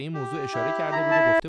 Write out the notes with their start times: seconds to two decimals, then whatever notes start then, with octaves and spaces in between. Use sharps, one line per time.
0.14 G4
0.53 E4
0.92 E4 A#5
1.11 A5